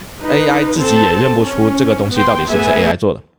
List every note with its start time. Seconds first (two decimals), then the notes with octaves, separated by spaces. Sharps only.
0.22 D#4 B4
0.79 C4 A4 A5
1.42 C#4
2.14 B3 G5 C6
2.49 A3 B3 G#4 B4 E5 G#5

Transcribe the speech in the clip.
AI 自己也认不出这个东西到底是不是 AI 做的，